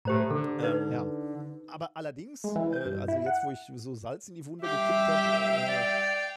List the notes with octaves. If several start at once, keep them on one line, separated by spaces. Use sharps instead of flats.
A2 G4 C5 A#5
D3 A4
D#4 B4
G#3
E3
G6
G2
E4
F#5
G3 G4 E5 F5 G5
D5